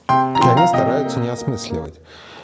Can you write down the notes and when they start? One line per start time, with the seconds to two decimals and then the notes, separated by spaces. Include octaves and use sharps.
0.09 C3 G5 C6
0.35 A#5
0.41 F3 G5 C6
0.57 F5 A#5
0.73 C3 D#5 G5
1.05 A#3
1.37 A#3
1.70 A#3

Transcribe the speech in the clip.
И они стараются не осмысливать.